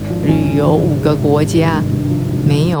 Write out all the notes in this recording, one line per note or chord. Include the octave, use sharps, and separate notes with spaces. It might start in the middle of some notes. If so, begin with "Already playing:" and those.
Already playing: G#1
F3
G#1 C#4
G#1
G#1 E3
G#1 C#3
C3
G#1 C#3
G#1 C3
G#1
G#1
G2
G2
F3
G#1
F3